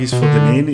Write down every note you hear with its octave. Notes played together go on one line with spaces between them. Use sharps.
B2
D3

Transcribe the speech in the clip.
is voor de ene,